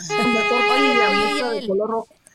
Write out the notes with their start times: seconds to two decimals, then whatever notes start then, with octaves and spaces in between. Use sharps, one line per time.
0.11 G#4